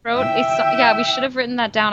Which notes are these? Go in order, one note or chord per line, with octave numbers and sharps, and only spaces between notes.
E5 G5